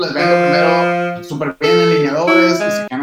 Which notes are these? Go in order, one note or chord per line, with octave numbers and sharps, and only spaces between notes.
F3
A4
E4
G#3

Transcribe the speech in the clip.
les vendo primero súper bien alineadores y se quedan